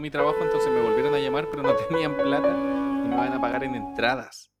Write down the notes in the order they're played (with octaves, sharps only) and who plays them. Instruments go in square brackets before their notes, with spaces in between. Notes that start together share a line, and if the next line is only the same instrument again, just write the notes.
[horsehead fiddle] A4 [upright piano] B4
[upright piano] B4
C#5
B4
[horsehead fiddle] C#4
[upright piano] C#5
D5
F#5
G#5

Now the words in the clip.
mi trabajo, entonces me volvieron a llamar, pero no tenían plata y me van a pagar en entradas.